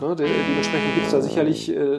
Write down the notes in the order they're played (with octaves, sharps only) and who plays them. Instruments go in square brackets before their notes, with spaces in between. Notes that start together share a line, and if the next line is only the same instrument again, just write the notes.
[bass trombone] E2 [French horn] E3 [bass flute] G#3
[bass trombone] A1